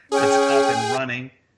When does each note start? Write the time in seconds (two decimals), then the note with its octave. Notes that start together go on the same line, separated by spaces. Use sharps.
0.12 C#4 G#4 G5